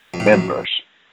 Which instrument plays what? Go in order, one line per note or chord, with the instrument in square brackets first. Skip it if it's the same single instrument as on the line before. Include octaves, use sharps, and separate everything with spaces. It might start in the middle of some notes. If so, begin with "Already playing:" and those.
[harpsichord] F2
A2
F2
F#2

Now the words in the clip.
members.